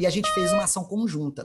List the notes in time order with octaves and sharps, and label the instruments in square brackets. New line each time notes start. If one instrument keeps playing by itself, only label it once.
[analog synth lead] D#5